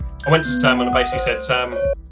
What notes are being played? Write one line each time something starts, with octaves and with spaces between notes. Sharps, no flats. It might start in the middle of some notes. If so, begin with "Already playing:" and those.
G6
B3
F#5
D#6
C5
C5
C#5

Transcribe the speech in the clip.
I went to Sam and I basically said, Sam,